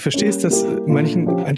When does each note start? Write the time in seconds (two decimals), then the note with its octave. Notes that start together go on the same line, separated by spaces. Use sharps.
0.14 G3 A#3 C#4
0.51 G3 A#3 E4 G4
0.88 A#2 A3 D4 F4 A4
1.26 F3 C#4 G4